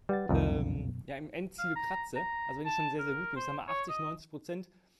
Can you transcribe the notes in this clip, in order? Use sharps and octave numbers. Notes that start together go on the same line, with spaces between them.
G3 B4 F#5 A6
C2 F2 C3 D#3 F3
F#2 B2
F5
A#5
A#5
A5
A#4
C5
C#5
D#5